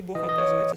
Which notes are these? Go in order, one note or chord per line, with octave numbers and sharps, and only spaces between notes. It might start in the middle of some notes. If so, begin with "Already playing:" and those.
E3 D#5
D#5
C#5